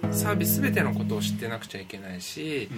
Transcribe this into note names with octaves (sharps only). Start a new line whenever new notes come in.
G#2 E3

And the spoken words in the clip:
サービス全てのことを知ってなくちゃいけないし、うん。